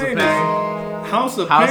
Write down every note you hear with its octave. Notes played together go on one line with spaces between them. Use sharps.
E3 F#3 G#3 D#4 A#4 D#5 C6